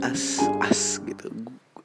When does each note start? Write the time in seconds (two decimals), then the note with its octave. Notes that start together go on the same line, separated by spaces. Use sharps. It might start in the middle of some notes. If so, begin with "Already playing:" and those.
Already playing: C#2 C#3 G3 C4
0.38 G1 G2 G3 G#4 G#5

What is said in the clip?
us us gitu.